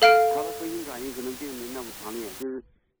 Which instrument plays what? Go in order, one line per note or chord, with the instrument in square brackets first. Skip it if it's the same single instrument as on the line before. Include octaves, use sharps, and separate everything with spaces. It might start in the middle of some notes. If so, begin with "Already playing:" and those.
[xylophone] A4 F5 F6 D7